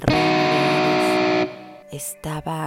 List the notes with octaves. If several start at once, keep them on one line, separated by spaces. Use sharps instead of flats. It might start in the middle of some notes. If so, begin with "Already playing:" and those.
D#4 F#4